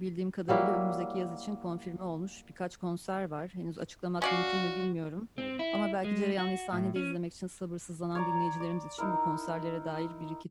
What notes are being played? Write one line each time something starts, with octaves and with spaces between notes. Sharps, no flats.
F#3 G3 A#3 E4
C#4 F#4 D5 F5
C4
E4
G#3
F#4
A2
C#4
C#5 D5 A#5
D5
D#4 E4 A#4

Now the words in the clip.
Bildiğim kadarıyla önümüzdeki yaz için konfirme olmuş birkaç konser var. Henüz açıklamak mümkün mü bilmiyorum. Doğru. Ama belki Cereyanlı'yı sahnede izlemek için sabırsızlanan dinleyicilerimiz için bu konserlere dair bir iki